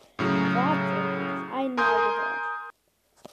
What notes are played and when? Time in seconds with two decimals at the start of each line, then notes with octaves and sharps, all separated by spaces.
0.19 A2 C#3 F#3
1.77 A#4 G#5 C6 D#6 G6